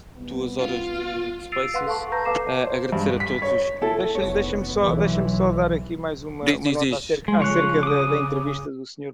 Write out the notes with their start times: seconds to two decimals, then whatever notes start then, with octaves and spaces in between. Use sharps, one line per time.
0.16 C2 B3
0.61 F4
1.52 E6 A6 C7 D7 D#7 F7
1.74 B4 F5 F#5 C6 F#6
1.86 A4 F5 A5 C#6
2.12 A4 B4 A5 A#5 G6 A#6
2.25 B4 F5 A5 D6 C7 E7
2.66 C5
2.92 G2
3.20 B6
3.42 C#5
3.81 E4 A4
4.15 F1 B3 C#5
4.79 B1 E3
7.28 G#3
7.40 C#3 F3 C#5 F#6
7.83 D6 D#6